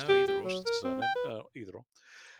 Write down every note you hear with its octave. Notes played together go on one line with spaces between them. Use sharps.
G4
G4
F#3
A#4
C4
G5
B4